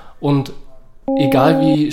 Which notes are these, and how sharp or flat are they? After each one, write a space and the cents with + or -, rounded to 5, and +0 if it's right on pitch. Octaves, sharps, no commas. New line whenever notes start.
C#4 -45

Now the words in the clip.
und egal wie